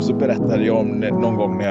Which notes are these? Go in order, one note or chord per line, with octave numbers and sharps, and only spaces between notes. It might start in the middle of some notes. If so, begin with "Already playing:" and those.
Already playing: A2 E3 G#3 B3
C#2 B2 G#3 B3
A2 F#3 A3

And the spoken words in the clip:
så berättade jag om någon gång när